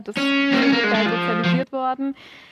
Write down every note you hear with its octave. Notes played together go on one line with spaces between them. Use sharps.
C#4
A#3
C#4
A#3
G#3
G#3
F3
F3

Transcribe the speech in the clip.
Das, so sind wir halt sozialisiert worden.